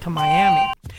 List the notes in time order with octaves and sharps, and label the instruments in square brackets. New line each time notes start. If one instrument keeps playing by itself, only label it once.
[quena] G5 [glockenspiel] C6
[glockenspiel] F7
C6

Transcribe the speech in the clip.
to Miami.